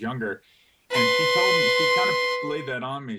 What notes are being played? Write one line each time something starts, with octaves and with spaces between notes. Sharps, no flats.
B4 C6